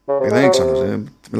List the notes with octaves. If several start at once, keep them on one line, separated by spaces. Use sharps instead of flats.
C#3
C3
G#3
F#3
C3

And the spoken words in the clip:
δεν είναι ξανθός, ε,